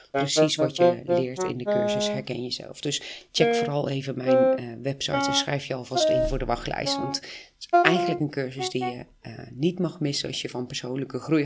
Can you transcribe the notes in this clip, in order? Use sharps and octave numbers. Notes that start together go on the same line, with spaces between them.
C#3
D#3
D#3
F3
F3
F#3
G#3
A#3
C4
C#4
F4
D#4
C#4
F4
F#4
F4
F#4
F#4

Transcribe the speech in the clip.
precies wat je leert in de cursus Herken Jezelf. Dus check vooral even mijn uh, website en schrijf je alvast in voor de wachtlijst. Want het is eigenlijk een cursus die je uh, niet mag missen als je van persoonlijke groei